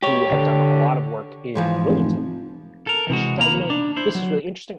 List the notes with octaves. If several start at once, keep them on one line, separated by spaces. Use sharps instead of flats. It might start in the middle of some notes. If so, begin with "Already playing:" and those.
G4 C#5
D3
G#2 E3 F3
F1
A4 A#4
C3 E3 G#3 F#4
D#2 B2 A#3 A#5 B5
D4
E4 C5
F#3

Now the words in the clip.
who had done a lot of work in Wilmington. And she thought, you know, this is really interesting.